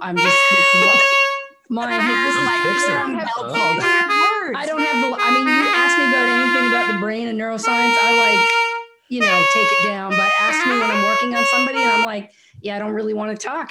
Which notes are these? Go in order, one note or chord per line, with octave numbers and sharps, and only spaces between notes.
A#4
C#5
F4
D#4
F4
A#4
F4
G#4
A#4
G#4
D#4
G#4
F4
A#4
D#5
C#5
D#5
D#4
F4
G#4
A#4
C#5
C#5
A#4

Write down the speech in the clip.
I'm just." my this is like helpful. I don't have the. I mean, you ask me about anything about the brain and neuroscience. I like you know, take it down, but ask me when I'm working on somebody and I'm like, yeah, I don't really want to talk.